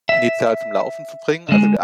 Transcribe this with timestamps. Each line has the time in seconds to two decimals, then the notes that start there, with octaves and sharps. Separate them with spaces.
0.09 E5
1.49 D3 G#3